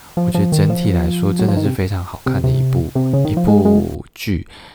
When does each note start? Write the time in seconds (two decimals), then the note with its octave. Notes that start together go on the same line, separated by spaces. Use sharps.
0.17 F3
0.35 F3
0.52 D#3
0.70 F3
1.39 F#3
1.48 F3
1.57 D#3
1.65 C3
2.26 C3
2.44 C3
2.95 C3
3.13 C#3
3.25 D#3
3.37 F3
3.48 G#3
3.65 G#3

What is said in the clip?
我觉得整体来说真的是非常好看的一部一部剧。